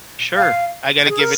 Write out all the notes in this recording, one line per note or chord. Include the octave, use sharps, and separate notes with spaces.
F5
G#4
A#4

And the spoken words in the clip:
Sure, I got to give it.